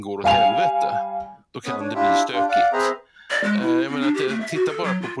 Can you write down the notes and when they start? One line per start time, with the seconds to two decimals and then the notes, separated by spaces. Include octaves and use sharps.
0.24 G3 F5 G#5 F7
1.66 B3 C#4 B4 D#6
1.79 D4 C#5
1.94 D4 E4 F4 G4 E5
2.33 D4 F4 G4
2.49 D5 F5 F#5 D6
2.73 C4 G#4 B4 C5 E5 A#5
3.31 D5
3.44 G#3
3.61 E4
3.88 C4
4.01 D4
4.14 G4
4.28 A3
4.40 E5
4.54 F#4
4.67 A4
4.84 F#3
5.02 F4